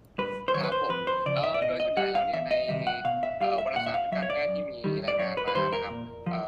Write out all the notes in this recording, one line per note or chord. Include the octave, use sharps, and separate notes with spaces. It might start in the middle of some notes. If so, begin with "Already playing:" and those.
G2 B4
C5
D#3 F#3 C#5
B4
C5
F2 B4
C5
C#3 F3 D5
E5
D5
B2 D#5
D#5
G3 F#5
F5
E2 E5
D#5
C3 D#3 G3 E5
F#5
B2 F5
E5
G3 F5
E5
A#2 F#5
E5
F5
F#3 E5
C#5
D5
F#2
D#3 G3
D5
F#2 C#5
B4
B4
D#3 G3 C5
A#4
A#2
F3